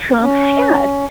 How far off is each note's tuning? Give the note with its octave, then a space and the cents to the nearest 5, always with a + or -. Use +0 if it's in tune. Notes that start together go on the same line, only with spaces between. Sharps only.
C#4 +15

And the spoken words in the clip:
Trump had